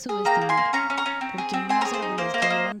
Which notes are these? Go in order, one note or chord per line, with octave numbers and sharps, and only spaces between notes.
G#4
A#3 G5 A#5
A#3
G#5 C6
A#3
C#4 A#5 C#6
C#4
A#5 C#6
C#4
C4
G#4
C4
C4 G#5 C6
G#4 A#4 C#5
C5
D#4
A#3 C5
A#3
C5 D#5
A#3